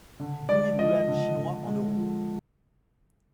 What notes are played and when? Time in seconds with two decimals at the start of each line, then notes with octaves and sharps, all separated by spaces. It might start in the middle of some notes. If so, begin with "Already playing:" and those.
0.20 D3
0.49 G#3 D5
0.79 F3 D#5
1.08 D3
1.37 D3
1.67 G#3
1.97 F3